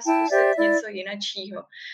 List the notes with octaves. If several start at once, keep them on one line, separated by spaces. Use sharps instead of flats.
E4 G5 A5
G4 C5 D5 E5
E4 D5